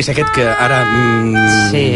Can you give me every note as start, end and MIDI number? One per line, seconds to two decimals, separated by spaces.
0.21 0.39 69
0.44 1.20 68
1.35 1.66 79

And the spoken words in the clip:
és aquest que ara mm, Sí.